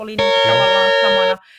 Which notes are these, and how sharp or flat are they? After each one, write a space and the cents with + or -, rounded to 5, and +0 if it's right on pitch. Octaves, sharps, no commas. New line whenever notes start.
A#4 -25 C#5 +0